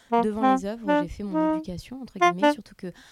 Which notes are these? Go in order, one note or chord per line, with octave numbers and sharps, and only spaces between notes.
A#3
C4
D4
D#4
F4
D4